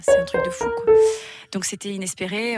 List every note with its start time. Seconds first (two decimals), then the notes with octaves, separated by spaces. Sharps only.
0.08 C#5
0.34 C5
0.61 A#4
0.87 A4